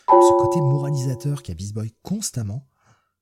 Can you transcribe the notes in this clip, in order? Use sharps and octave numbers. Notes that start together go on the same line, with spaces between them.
F4 C#5 G5 A5 B5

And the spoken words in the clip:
ce côté moralisateur qu'a Beast Boy constamment.